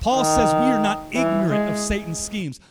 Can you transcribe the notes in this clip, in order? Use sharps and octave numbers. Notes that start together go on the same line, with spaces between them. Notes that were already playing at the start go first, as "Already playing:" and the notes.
D#3
E3
G#3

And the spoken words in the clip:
Paul says we are not ignorant of Satan's schemes.